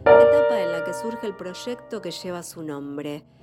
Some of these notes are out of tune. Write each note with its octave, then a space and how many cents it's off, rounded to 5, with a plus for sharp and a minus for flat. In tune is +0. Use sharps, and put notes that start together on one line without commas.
A#4 +0 D5 +0